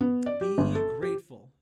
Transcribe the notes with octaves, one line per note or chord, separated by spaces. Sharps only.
B3
D5
G4
G1
A4
G4